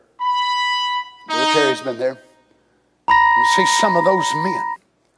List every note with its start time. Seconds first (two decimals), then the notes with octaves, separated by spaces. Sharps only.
0.21 B5
1.29 D#4
3.08 A#5 B5 A#6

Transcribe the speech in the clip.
Brother Terry's been there. And see some of those men